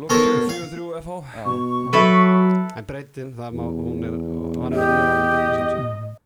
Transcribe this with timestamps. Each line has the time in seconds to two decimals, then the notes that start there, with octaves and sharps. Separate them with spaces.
0.09 B3 A4 A#4 C5 C#5
0.49 F5
1.46 B2 C#6
1.93 F#3 E4 A4 B4
3.54 E2
4.74 G4 D#5